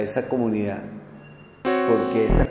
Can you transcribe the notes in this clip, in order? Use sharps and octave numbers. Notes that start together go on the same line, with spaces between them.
C4 F#4 C#5
E1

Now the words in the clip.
esa comunidad, porque esa